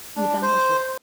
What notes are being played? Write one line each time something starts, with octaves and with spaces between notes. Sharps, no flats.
D4
C5